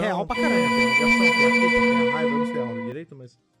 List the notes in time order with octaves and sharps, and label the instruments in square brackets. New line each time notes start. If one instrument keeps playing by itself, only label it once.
[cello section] A#3 B4 [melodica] B5 [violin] D7